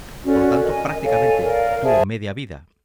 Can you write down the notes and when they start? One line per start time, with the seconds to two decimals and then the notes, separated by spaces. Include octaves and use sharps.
0.23 C#4 F#4 A4 D5
0.63 A#4 D#5 G#5
1.02 A4 C#5 F5 G#5
1.42 A#4 D5 F5
1.82 G#4 C5 E5 A5